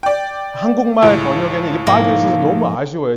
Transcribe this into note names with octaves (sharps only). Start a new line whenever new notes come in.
D5 G5
C#2 A2
G#2 B2 F3 A#3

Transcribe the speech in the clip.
한국말 번역에는 이게 빠져 있어서 너무 아쉬워요.